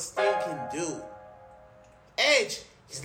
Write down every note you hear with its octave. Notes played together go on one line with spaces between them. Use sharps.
C5 D5 D#5 F5 F#5 G#5